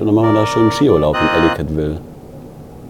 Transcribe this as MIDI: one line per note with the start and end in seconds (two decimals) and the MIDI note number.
0.23 0.80 70
0.23 0.80 74
0.88 1.05 74
1.13 1.53 58
1.13 1.53 60
1.13 1.53 65
1.13 1.53 75
1.13 1.53 87
1.13 1.53 90